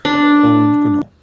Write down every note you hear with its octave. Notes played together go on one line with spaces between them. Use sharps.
D4